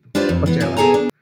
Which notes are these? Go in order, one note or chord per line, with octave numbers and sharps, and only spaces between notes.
D4 F4 G4 B4 C5 D5
F2
E3 B3
F#2 C3 F4 G#5
B2 G#4 A4 G#5 A#5
D4